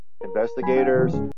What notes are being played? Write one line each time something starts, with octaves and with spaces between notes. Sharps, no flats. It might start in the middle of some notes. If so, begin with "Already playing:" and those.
A#4
F#3 G#5 B5
D4 F5 G5
C3 D#3 F3 B3
C2 G#2 C#3 G#3 C#4 G#4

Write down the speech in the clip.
investigators,